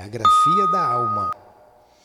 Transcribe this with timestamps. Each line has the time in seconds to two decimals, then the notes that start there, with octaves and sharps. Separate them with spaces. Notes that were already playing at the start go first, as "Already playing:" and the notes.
0.25 D#6